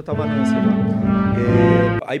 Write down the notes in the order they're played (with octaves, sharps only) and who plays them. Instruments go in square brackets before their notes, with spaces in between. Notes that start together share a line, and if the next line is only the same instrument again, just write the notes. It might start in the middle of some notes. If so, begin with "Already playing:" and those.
[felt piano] A2 [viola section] A3
[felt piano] C4
G3
A2
[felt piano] A1 [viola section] G3
[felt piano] A1
[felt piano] A1 [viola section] F3
[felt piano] A3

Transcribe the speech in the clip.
estava nessa já. Tá. É, aí